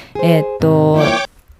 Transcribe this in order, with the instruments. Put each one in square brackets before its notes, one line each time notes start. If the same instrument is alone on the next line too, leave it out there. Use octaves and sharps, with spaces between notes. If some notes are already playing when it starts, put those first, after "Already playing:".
[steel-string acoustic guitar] G#4 C5
G#2 C3
[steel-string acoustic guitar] F3 A#3 E4 [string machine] C#5 G5 D6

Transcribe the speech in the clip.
えっ、ー、と